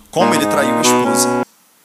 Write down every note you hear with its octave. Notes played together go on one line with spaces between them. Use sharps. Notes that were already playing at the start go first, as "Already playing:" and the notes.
A#2 D#4
A#2
G#2
A#2
B2
B2 C#4